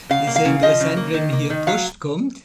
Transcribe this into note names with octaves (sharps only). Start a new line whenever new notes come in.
C#3 F5
A#3
F5
C#3
F3 D#5
C#3
A#3
D#3
A#3
D#3
F#3 F5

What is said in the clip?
das ist ja interessant, wenn hier Post kommt,